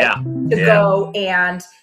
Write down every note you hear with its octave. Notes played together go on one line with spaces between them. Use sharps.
C3
E4
C4
D#3
E3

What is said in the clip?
Yeah. to yeah. go and